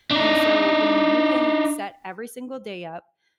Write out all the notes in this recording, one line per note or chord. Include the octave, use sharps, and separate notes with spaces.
D4 D#4